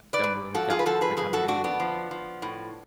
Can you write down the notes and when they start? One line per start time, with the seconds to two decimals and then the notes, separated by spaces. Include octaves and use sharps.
0.13 B4 D5
0.24 G#2
0.55 F3 F#4 A4
0.70 F4 G#4
0.79 B4
0.86 F3 F#4 A4
1.01 G#4 B4
1.17 F2 G#4 B4
1.33 F#4 A4
1.48 F2 D4 F#4
1.64 B3 D4
1.80 F3
2.11 F3
2.42 A2